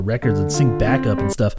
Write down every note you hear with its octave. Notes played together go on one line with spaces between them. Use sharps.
D3
F4
C4
G3